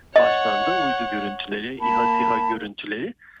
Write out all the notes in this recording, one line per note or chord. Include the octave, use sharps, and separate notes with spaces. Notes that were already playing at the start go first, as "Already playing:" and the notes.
C#5 D#5 F#5
A#3 A5 B5